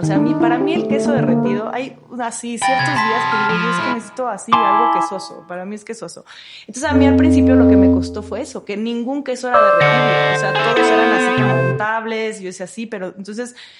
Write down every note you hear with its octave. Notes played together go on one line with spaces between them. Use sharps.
D#3
D4
D#4
E4
G4
A3
A3
A#3
D3
A#3
B4
F2 G5 B5 A6 A#6
C3 G#6
C3 A5 C6 B6
F6
F3
G#3 E4
E4 G#5 A5 C6 D6
F2
C5 D5 D6 E6
D3 D#5 F#5
G#4 E5
B3 E4 A4
C3